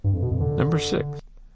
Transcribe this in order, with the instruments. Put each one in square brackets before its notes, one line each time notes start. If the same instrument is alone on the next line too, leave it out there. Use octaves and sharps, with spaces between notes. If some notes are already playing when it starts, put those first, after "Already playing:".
[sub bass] G2
F2
B2
F2
D3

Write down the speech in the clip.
Number six,